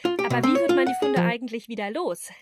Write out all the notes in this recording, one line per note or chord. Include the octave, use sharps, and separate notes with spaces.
F4
G4
B2
C4
C#5
F4
F#5
G#4
F3